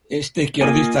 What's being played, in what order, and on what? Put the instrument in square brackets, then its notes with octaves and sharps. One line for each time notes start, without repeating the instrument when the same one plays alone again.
[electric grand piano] A#3 [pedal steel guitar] F4 D#5 G#5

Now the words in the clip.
este izquierdista